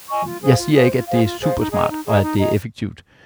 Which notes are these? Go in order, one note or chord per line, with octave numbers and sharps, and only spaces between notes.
D#5 G#5 C#6
F4
G#4 C5 F5
F4
G#4 C5 F5
F4
G#4 C5 F5
F4
G#4 C5 F5
D#4
G#4 D#5 A#5
D#4
G#4 D#5 A#5
D#4
G#4 D#5 A#5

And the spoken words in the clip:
Jeg siger ikke, at det er super smart og at det er effektivt,